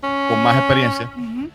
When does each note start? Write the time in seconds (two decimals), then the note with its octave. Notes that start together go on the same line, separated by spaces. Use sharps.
0.03 C#4